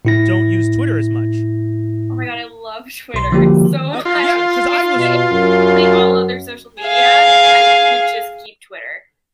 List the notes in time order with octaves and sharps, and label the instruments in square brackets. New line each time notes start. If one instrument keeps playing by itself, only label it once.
[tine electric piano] A2 E4 A#6
B1 C6
D3 F3 G3 A#3 F#4 G4
D#3
[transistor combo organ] F4
[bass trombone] B2
F#2
[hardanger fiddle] G#4 F5